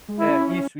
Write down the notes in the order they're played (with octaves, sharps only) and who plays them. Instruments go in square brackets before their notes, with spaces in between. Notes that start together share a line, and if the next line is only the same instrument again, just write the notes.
[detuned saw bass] G#3
[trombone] E4
[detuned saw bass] C#4